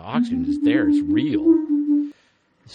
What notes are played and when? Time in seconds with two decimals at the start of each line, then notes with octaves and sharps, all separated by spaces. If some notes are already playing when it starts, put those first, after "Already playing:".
0.13 A#3
0.17 B3
0.31 C4
0.45 D4
0.59 D4
0.71 D#4
0.83 D4
1.07 D4
1.13 D#4
1.32 D#4
1.43 E4
1.50 D#4
1.68 D4
1.86 D4